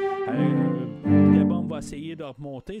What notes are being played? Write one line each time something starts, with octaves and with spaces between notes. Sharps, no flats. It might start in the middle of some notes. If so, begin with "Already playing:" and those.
Already playing: G4
D3 F3 C4
G2 D3 G3 A#3 D4